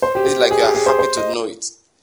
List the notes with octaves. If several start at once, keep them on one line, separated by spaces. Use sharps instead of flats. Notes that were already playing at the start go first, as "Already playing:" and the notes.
C5
G4
G4
G#4
G4
G#4
C5
C5
D#5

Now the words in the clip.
Read it like you are happy to know it.